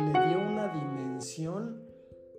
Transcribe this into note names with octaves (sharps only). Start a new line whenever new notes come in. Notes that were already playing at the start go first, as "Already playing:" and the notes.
Already playing: G#4 G#5
F#4 F#5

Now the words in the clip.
le dio una dimensión